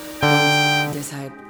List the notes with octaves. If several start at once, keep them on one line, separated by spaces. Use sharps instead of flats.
D3 G5